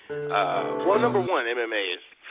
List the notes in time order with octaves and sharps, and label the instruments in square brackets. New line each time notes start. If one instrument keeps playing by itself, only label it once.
[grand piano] D3
[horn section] C3 E3 A3 D4
[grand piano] B2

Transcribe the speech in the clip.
Uh, well, number one, MMA is